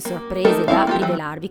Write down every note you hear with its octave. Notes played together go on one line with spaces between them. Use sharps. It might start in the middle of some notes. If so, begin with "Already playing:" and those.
A#3
A3 A#3 D#4 A4 A#4
G3 C4 E4 F5
A#3 F4 G4
E3 F#3